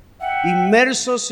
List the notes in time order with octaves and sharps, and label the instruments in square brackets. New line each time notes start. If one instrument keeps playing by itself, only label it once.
[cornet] E5 [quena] F#5 [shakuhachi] G5